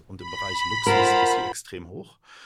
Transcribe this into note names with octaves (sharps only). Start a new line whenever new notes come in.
B5
F4 A#4 C5 F#5